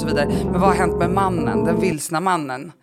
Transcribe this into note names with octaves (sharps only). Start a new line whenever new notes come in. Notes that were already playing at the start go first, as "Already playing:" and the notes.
Already playing: G1 F#2 D#3 A3 B3 D4
G#3
F#3
C#2 C#3 F3 G3
F#3
G#3
B1 A#2 F3
A#3
A3
G#3
A3
E3